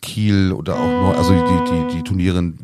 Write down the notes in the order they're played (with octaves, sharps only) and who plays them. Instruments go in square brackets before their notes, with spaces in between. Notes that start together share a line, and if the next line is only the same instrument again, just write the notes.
[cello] B3 [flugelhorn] B4